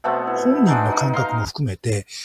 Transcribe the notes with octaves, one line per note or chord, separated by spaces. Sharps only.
B2 A3 B3 C4
E4
G#3 D4 D#4
D#4
F5 A#5 C6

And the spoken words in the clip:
本人の感覚も含めて、